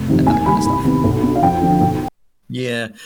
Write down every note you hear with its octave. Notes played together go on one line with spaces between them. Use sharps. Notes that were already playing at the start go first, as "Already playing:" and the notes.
Already playing: F1
F2 C3 D#3
D#2 G#5
D#3 G3 B5
C2
C3 D#3 B3
B1
B2 B3 D4
F5
F2 G5
D3 F3
B1